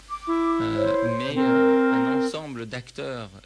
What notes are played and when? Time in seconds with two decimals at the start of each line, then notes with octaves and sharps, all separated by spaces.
0.09 D6
0.27 E4
0.76 C5 C#5
1.35 C4 A#4